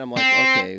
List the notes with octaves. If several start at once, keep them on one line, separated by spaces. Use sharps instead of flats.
C4